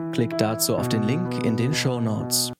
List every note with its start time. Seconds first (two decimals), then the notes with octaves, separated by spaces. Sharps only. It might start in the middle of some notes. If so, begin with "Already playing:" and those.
Already playing: E3 E4
0.31 E4
0.78 B2
1.25 B3
1.73 B2
2.20 B2